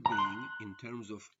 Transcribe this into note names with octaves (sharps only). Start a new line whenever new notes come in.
A#5
F#6
C6
F#6